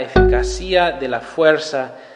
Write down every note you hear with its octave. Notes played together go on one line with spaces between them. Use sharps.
G#1 F#4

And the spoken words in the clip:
eficacia de la fuerza